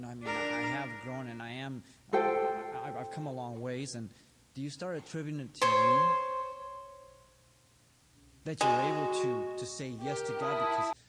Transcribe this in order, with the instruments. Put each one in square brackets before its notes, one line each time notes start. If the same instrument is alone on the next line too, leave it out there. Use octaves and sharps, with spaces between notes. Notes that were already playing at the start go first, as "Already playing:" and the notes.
[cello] D4 A#4
[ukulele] F4 A4 C5 G5
[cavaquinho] C5 C#5
[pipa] G#3 [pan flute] F#4
[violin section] G4 [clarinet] A#4
[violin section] E4 [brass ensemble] A5 [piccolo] D#6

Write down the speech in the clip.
know, I mean, I have grown and I am, uh, I've come a long ways, and do you start attributing it to you? That you're able to, to say yes to God because